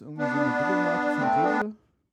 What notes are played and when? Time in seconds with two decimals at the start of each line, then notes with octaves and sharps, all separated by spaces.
0.18 B3 D4
1.18 A3 C4
1.43 B3 D4